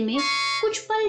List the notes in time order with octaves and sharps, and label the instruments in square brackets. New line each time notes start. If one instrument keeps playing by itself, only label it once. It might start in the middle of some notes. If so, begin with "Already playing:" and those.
[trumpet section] C#5 D#5 F5 [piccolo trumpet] C#6